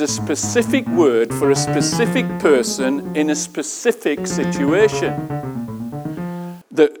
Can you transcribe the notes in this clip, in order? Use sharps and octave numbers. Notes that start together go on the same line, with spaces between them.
A2
G#2
G#2
A2
A#2
A#2
B2
C3
C#3
D3
D3
D#3
E3
F3
F3
F3
G3
A3
G#3
G3
F#3
F3
F#3
F3
F3
F3
D#3
C#3
C#3
D3
D#3
D3
C3
A#2
A2
A#2
D3
D#3
F3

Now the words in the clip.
a specific word for a specific person in a specific situation. The